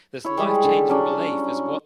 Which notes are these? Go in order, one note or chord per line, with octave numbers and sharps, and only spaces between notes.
E4 C#5
G3 G#3 G4
D3
F#3 C#4 D4